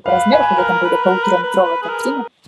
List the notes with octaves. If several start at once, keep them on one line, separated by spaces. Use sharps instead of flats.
B4 F5
B4 G#5
A#4 A#5
B4
A#4
B4
B4
B4
G#4
A#4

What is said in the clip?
по размеру, хотя там были полутораметровые картины.